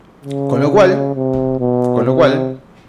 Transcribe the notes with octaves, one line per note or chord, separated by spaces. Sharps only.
C#3
C3
B2
C3